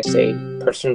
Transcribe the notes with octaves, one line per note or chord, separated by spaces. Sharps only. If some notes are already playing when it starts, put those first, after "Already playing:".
C3 F#3 C4 G4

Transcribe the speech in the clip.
say personal